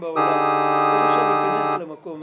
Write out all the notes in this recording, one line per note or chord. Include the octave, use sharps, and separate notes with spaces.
D3 D#4 G4 G#4 D#6 E6